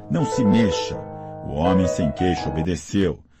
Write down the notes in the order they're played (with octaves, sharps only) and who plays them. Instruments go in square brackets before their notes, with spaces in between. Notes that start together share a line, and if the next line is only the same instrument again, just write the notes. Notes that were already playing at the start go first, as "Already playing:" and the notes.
Already playing: [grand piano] G#2 D#3
A4
B4
A4
B4
A4
G#2 D#3
B4
C#5
D#5
E5
F#5
E2 D#3 G#5